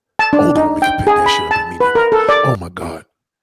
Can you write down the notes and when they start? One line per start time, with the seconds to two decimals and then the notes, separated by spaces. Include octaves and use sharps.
0.19 A5
0.33 D4
0.55 D#4
0.82 G5
1.07 G#4
1.26 B5
1.51 A5
1.80 B4
1.95 A#4
2.12 A4
2.29 D5